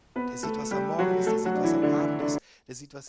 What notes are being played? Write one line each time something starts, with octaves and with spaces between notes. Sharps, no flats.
B3 B4
A3 A4
G3 G4
F#3 F#4
A3 A4
F#3 F#4
D4
E3 E4
D3 D4
E3 E4
D3 D4